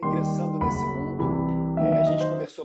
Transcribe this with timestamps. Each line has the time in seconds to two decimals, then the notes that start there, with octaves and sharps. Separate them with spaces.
0.02 D#2 D#3 G3 C6
0.61 F#1 F#2 F#3 B5
1.19 C2 C3 E3 B5
1.77 D#2 D#3 F#3 E5
1.92 E5
2.07 D#5
2.20 C5